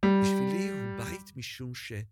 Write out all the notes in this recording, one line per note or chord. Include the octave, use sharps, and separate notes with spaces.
G3